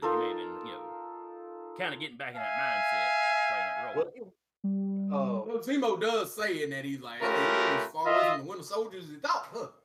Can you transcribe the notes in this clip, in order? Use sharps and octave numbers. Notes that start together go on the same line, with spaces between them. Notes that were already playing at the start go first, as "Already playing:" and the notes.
D#4 F4 A4 A#4
E5 F5 G#5
G3
A3 C#4 F4 G4 A#4 B4
F4 D#5 E5